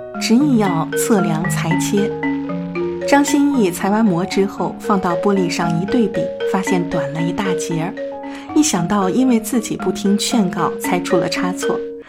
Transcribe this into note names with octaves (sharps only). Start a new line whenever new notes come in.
G#3
D#3
C#4
A#4
G#3
D#3
C#4
A#4
C#4
F3
F4
C#5
C#4
F3
F4
C#5
C#4
G#3
A#4
C#5
C#4
G#3
A#4
C#5
A#4
C#4
C#5
C#4
A#4
C#4
C#5
C#4
D#4
G#3
A#4
G#3
D#4
G#3
A#4
G#3
A#4
C#4
C#5
C#4
A#4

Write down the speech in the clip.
执意要测量裁切。张歆艺裁完膜之后，放到玻璃上一对比，发现短了一大截儿。一想到因为自己不听劝告才出了差错。